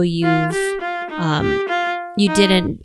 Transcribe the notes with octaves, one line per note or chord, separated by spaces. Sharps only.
F4
G4
F4
D#4
G4
F4
D#4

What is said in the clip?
you've um you didn't